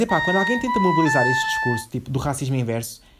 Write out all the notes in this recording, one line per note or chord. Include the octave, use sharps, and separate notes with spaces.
A#5
B5
A5
A5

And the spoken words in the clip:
é pá, quando alguém tenta mobilizar este discurso tipo, do racismo inverso,